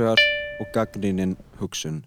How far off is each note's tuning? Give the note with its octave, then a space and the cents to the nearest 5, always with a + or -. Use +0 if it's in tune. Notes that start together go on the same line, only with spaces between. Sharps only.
D5 +0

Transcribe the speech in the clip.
vegar og gaggrínin hugsun